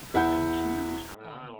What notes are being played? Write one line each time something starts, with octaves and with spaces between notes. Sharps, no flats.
E2 E4 F#5 G6